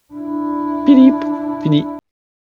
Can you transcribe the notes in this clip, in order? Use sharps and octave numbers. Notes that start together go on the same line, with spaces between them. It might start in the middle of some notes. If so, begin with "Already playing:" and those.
D4 E4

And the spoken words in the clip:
Philippe, fini.